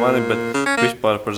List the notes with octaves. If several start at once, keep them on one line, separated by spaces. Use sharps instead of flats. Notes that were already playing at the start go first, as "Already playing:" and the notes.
Already playing: A#2
C#3
C#4
A#3